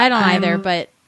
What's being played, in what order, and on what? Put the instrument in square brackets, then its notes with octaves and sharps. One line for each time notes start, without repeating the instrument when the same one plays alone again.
[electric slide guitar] G3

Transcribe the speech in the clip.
I don't vibe. either, but